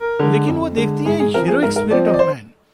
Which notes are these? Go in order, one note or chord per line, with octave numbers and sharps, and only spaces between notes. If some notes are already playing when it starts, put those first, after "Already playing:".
Already playing: A#4
D3 G#3
F2
D3 G#3
G#2 G#4
G#4
F3 C4 A#4
G#4
G#2 A#4
A#4
F3 C4 D5
D#5
D5
C5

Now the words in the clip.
लेकिन वो देखती हैं हीरोइक स्पिरिट ऑफ़ मैन